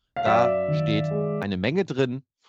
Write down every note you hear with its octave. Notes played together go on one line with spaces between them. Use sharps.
F5
F#2 D5 E5
D#3
G#3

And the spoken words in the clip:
da steht eine Menge drin.